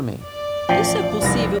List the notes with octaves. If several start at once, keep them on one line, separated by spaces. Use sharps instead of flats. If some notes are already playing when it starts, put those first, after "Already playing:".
D5
A1 F3 G5 C7
F1 C2 A#6